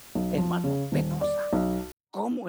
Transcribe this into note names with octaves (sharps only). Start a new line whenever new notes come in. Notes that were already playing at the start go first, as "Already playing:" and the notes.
B1
F3
C#3
D#1
D5
B1